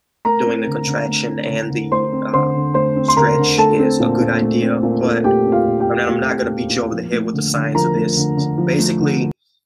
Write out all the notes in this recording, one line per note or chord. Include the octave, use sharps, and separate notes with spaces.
A3 A#4 A#5
C4
D3
D3
A3
C4
D3
D3
A3 C5 C6
C4
D3 C5 C6
D3
A3 C5 C6
C4
C6
D3 A#4 A#5
D3
A3 A4 A5
C4
A#2
A#2
A3
C4
A#2
A#2
A3 G4 G5
C4
F4 F5
A#2
G4 G5
A#2
A3
C4
A#2
A#2
F3
A3
D3
D3
F3 A#4 A#5
A3
D3
D3
F3
A3
D3